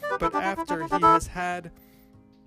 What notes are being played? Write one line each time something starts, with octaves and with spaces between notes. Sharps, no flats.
D5
G4 B4
E4 A4
D4 G4
E4
E4
D4
E4
D4 G4
E4 A4